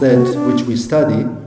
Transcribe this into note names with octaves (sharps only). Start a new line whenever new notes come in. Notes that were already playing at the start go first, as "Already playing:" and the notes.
F#4
D4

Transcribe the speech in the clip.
that which we study